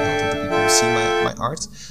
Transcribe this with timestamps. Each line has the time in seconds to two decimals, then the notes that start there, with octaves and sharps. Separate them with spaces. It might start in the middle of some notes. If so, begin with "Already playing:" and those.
Already playing: D4 A4 E5 G5
0.50 F4 A4 E5 G5